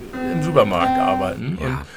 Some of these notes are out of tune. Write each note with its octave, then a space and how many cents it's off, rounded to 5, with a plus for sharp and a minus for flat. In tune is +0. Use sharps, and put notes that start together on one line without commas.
C4 -45
C4 -20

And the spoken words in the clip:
im Supermarkt arbeiten und